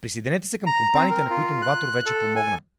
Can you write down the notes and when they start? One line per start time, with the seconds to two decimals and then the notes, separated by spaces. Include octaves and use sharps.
0.66 A#5
0.95 C4
1.10 A#4
1.30 F4
1.62 F#6
2.06 A4
2.36 G#5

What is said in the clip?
Присъединете се към компаниите, на които Новатор вече помогна.